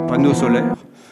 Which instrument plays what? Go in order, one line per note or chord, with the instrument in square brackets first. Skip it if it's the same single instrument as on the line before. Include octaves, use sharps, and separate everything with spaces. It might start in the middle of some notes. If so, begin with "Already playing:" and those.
Already playing: [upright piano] E3 [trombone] B3
[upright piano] F3
A#3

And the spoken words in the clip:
panneau solaire